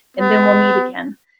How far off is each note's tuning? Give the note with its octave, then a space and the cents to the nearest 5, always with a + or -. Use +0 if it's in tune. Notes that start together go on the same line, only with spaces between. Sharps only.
B3 +35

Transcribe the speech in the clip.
and then we'll meet again